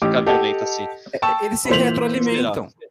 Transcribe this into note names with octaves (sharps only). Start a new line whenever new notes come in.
A1 G4 D6
G4 A4 D#5 F#5
G5 A5 C#6 E6
A#2 E3 C5 B6 F7 F#7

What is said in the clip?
ficar violenta assim. Eles se retroalimentam.